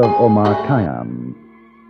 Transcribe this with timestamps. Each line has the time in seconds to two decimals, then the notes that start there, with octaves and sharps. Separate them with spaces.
0.03 G#4 G#5
0.45 G3 A3 F#4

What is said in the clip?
of Omar Khayyam.